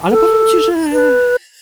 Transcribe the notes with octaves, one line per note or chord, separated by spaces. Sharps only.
A4
B4